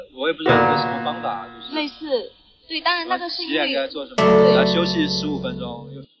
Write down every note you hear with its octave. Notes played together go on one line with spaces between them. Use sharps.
A#2 B3 F#4
C#2 F#3 A3 D5